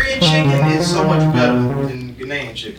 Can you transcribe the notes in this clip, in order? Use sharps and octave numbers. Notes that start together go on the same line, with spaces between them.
F3
D#3
C#3
D#3
F3
D#3
B2
C#3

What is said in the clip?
chicken is so much better than Ghanaian chicken.